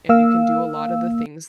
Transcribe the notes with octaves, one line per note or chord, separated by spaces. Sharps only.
A#3 F5 E6